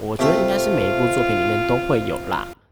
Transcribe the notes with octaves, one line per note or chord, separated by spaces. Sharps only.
C3 A3 F4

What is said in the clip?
我觉得应该是每一部作品里面都会有啦。